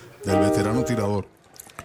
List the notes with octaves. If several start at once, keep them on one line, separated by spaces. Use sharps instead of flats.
G#4
D#4 G4 A#4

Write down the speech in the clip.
del veterano tirador.